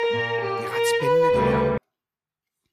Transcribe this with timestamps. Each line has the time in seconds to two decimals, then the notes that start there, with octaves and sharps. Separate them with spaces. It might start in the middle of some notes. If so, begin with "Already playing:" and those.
Already playing: A#4
0.11 A#2 A#3
0.40 G4
0.71 A#4
1.01 B4
1.32 D2 C#3 G3 A#3